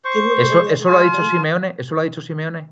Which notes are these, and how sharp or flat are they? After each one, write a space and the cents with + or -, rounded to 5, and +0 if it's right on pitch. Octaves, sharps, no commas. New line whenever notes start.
C5 +0 C#6 +0
F4 +0 G#5 +45